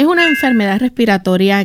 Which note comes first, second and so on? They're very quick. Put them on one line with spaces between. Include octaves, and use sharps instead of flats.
G#6 F7 E7 G6 C7